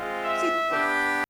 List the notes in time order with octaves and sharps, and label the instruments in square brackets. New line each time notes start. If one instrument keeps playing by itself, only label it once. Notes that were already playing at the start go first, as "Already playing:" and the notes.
Already playing: [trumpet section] G#3 C4 F4
E5
B3 D4 G4